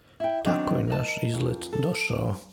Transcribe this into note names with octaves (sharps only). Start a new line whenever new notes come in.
E4 G5
D#3 F#3 B3 C4 D4 D#4
A#4 D#5 A5
F2
A4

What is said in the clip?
tako je naš izlet došao